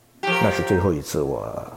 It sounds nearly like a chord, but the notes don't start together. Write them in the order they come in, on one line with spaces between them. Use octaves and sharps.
G4 F3 A#4